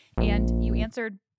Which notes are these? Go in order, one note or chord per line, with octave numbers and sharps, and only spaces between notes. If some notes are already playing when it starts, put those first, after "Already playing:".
A#1